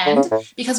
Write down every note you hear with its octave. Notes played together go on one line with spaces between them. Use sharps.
D3
C#3
A2